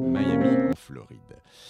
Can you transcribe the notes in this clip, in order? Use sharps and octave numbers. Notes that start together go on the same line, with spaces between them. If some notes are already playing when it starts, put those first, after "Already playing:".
Already playing: C3
C#4
A#3
C4